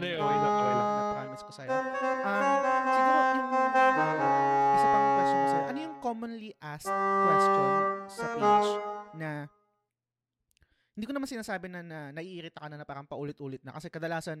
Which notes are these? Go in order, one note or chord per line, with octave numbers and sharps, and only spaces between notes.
G#3 G#4
C4 C5
C#5
C4 C5
C5
C#4 C#5
C4 C5
C4 C5
C4 C5
C4 C5
D#3 D#4
C#3 C#4
G3 G4
A#3 A#4
G#3 G#4